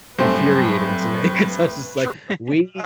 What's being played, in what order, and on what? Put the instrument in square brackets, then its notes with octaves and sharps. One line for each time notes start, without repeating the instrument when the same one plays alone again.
[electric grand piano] G2 [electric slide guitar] F#3 G#5 [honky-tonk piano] A3 C4 C5 [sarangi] B4